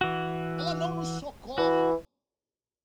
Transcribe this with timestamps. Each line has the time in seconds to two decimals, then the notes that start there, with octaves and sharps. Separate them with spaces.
0.01 E3 F#4
1.58 E3 F#4